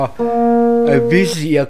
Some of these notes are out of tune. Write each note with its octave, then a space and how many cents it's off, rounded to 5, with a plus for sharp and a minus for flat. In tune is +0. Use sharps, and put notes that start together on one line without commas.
A#3 +15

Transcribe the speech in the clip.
uh, vizija,